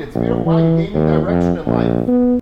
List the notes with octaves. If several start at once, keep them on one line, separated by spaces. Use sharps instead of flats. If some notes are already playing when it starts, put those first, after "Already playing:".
A#1
E3
D#2
F2
A#1
B3